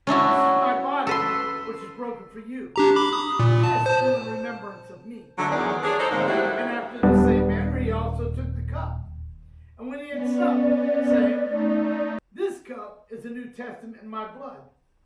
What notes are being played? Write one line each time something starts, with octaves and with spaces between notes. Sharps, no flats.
C#4 D4 E4 F#4
A4 B4 C6
D4 G4 A#5
B5 D6
D#6
A#2
A5
C5 A5
D3 F#3 A3 D4
E2 D#3 F#3 G#4 D5
D4 G#4 C#5
D#4 A4 C5
G#2 D3 F3 G#3 A#3 C4
G3 A3 C4 D4 E4 F#4
D#1 G3 B3 D4
B3 C#4 D5
A3 D#4